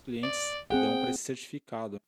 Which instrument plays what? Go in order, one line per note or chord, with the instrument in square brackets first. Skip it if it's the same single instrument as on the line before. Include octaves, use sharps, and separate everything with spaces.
[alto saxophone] D5
[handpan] C4 G#4 F#5 [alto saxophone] G5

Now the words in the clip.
clientes dão para esse certificado.